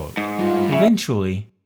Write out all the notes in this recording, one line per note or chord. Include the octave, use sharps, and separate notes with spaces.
G#2
G2 F4
C#3 E5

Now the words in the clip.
Eventually,